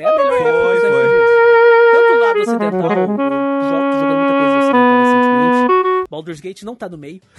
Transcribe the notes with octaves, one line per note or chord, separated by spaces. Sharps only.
D#5
C#5
B4
A#4
G#4
A#3
G#3
F#3
E3
G#3
F#3
G#3
C#4
C#4
B3
F#4
F#4